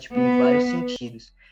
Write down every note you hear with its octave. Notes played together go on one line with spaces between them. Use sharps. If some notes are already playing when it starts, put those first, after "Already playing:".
B3 B4